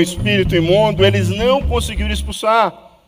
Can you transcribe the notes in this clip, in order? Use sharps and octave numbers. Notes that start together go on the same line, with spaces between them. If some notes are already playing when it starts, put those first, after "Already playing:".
G2 B2
G1 D#3
G#2 C3
F#3 G3
F#1 D2
C#2 D4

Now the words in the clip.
espírito imundo, eles não conseguiram expulsar.